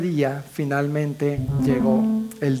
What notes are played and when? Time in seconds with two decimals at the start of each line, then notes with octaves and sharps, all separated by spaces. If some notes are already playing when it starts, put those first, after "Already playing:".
1.38 C3
1.48 C#3
1.59 C4
1.69 B3
1.80 A3